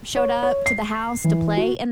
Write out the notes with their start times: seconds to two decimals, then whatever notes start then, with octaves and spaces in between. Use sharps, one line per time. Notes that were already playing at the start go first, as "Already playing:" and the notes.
0.16 C#5
0.43 C#5
0.66 C7
1.24 E3
1.57 F#4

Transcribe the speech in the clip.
showed up to the house to play in